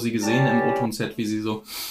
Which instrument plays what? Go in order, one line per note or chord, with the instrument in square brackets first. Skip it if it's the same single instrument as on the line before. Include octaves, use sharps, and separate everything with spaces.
[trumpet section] G3 C#4 G4 A5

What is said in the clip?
sie gesehen im O-Ton-Set, wie sie so,